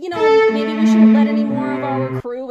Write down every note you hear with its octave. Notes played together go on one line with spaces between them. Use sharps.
A4
A3
C3